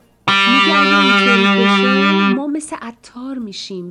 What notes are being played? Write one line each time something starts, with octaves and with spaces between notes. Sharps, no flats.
G3